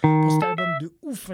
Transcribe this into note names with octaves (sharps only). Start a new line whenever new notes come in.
D#3
A4
E5